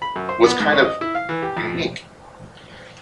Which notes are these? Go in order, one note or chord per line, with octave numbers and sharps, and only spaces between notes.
B5
F#2
C5
B3
G#2
C#4
D#5
E4
F5
E3
G4
F2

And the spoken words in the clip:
was kind of unique.